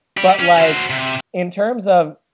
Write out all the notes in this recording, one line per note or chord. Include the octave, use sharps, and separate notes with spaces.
G4 D5
C#4
F#4 C5
C3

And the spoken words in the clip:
But, like, in terms of